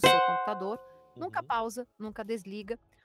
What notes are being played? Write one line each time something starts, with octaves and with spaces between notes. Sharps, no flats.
C5 F#5